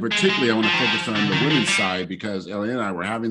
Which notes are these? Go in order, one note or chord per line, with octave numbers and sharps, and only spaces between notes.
G#3
G#3
F3
D#3
F3
D3
D#3
F3
G3